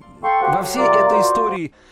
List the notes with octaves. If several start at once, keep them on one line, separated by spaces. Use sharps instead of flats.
A4 F5 G5 C6 C#6
F#4 G4 C5 F#5
F#3
C3 G3 F4 A#4 D5 D6
F4 F#4 C5